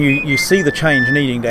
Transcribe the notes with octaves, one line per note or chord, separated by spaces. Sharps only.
D#7
C7
A6
A6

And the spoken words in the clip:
you, you see the change needing to